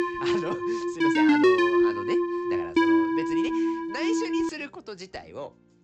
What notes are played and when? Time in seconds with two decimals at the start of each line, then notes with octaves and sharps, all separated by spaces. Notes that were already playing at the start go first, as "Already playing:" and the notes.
Already playing: F4
1.00 E4
1.15 D#4
1.29 D4
1.44 F#4
1.58 F4
2.76 E4